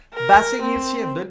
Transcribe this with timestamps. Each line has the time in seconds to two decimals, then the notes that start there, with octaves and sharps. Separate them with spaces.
0.14 A#4
0.62 C4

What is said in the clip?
va a seguir siendo el